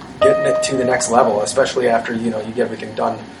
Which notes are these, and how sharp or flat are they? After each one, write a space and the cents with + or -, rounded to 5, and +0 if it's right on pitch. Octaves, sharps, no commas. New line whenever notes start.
D#5 -5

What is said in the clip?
getting it to the next level, especially after you know you get everything done